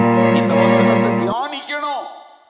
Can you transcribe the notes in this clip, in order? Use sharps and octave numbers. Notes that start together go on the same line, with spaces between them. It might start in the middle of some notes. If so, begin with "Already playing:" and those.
Already playing: A#2 G3
C#5
A#2 G3 C#5